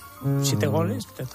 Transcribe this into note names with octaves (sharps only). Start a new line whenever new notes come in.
C#3
G#2